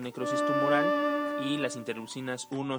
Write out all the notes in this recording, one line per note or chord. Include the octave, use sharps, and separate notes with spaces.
D4 D5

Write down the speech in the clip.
necrosis tumoral y las interleucinas 1,